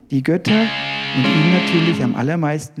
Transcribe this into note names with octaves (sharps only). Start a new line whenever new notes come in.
C#3 G#3
E3 G#3 C#4 D4 F4